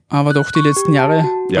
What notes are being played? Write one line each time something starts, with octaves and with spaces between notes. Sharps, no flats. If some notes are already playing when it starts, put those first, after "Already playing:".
F#6
C#6
G4
A5
F#4